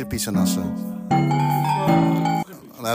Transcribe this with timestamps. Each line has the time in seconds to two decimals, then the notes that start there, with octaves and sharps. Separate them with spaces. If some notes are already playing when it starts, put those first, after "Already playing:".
Already playing: G#3
0.34 F#3 A3 C4
1.11 D3 F#3 B3 E4 G5
1.31 G#5
1.40 A5
1.50 G#5
1.64 A#5
1.69 A5
1.87 E3 A3 C#4 E4 G5
2.25 G#5